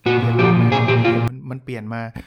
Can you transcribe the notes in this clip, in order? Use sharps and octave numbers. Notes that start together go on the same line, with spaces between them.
A#2 F#4
A#2
F3 G4
A#2
A#2 G#4
A#2 G4
A#2 F4